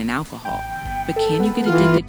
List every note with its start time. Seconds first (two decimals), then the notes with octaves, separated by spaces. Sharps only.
0.45 G5
1.16 A4
1.40 B3
1.66 E3 F4 F6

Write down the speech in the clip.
and alcohol, but can you get addicted